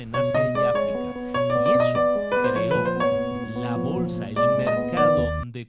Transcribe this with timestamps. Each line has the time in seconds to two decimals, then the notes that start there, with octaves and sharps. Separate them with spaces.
0.14 B2 C#5
0.34 B2 D#5
0.55 G#3 D5
0.74 G#3 C#5
0.95 B3
1.16 B3
1.34 B2 C#5
1.50 D5
1.56 B3
1.66 D5
1.75 B2
1.80 D#5
1.95 B3 D5
2.15 G#3
2.32 B3 B4
2.44 C5
2.55 F3 C#5
2.71 A#2 B4
2.85 C5
2.96 B3 C#5
3.16 A#2
3.35 A#2
3.56 B3
3.76 F3
3.96 A#2
4.16 A#2
4.36 G#3 D5
4.56 A#2
4.67 D#5
4.77 B3
4.97 D#3 D5
5.17 D#2